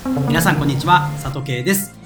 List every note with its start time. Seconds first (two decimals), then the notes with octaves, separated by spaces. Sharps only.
0.05 C4
0.17 C#3
0.28 A#3
0.39 E3
0.50 D3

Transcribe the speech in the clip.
皆さんこんにちは、佐藤圭です。